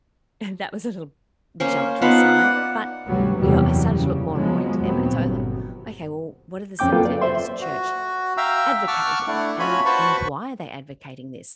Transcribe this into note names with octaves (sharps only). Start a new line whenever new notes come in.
A#3 C#4 C5
B3 D#4 F4 F5 F#5 A5 B5
D5
G#1 D2 C3 F#3 G3 B3
F#1 E2 C3 E3 F#3 G3
C#3
F3 F#3 G#3 B3
D#2 A#2 F#3 B3 C4
G1
F2 C4 C#4 G5 D6 G6
F#3 A#3 F4 A4 B4
D5
C5 E5 C6
F#4
E5 F5 G5 A#5 E6
F#5 A5 C#6 D6 E6 F6
A3 D4 E4 F#5
C#4 F4 F#4 C#5 G#5 B5
F#4 B4 C5 A5 B5 C#6